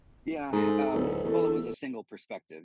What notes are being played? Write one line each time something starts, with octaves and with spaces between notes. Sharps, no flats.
G#2 A4
D1
E2 A4